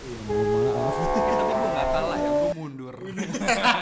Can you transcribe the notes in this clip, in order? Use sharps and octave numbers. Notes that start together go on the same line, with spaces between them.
G#4
D2
C3
D4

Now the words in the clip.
Iya, mohon maaf. Eh tapi gue nggak kalah ya, gue mundur.